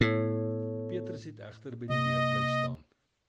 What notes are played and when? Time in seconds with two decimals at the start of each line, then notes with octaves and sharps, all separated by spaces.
0.01 A2 B3 A4 C#5
1.90 C3 A#3 D#5